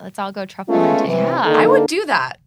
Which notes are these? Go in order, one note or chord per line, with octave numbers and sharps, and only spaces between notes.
G#3 A3 B3 C#4 F4
C3 E3
D3 A#3 D4 D#4 A4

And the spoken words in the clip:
Let's all go truffle hunting. yeah. I would do that.